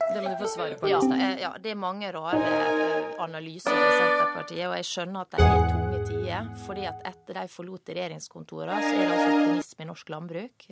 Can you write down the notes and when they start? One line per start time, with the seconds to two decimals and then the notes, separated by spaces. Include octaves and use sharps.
0.01 E5
0.26 G5
0.44 A4
0.84 G4
1.02 C4
2.33 D#4 A#4 C5 G#5
3.67 B3 D4 D5
5.38 E2 G#2 G#4 F#5
8.65 D4 A#4 D#5 F5 G#5 A#5